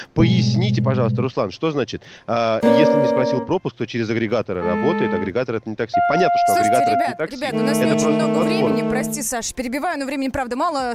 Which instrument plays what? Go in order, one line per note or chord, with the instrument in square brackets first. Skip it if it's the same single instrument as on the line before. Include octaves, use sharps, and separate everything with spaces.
[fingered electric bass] G#2 B2 G3 G#3
[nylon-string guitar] A#3 B3 C#4 [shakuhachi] D5
[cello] G#3 [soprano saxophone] A4
[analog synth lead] F5
[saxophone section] D#3 A3